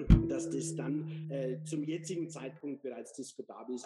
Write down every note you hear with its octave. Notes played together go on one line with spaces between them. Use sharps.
D#3 E4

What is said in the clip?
dass das dann äh, zum jetzigen Zeitpunkt bereits diskutabel ist.